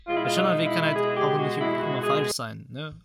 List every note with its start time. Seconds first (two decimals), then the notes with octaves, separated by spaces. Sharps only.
0.07 B2 G#3 F4
0.16 E4
0.24 F4
0.37 D#4
0.65 E4
0.94 G#4
1.16 G4
1.38 F#4
1.59 E4
1.81 F#4
2.03 G#4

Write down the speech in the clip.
Der Standardweg kann halt auch nicht immer falsch sein, ne?